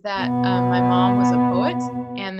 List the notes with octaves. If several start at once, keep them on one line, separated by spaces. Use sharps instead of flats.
B2 B3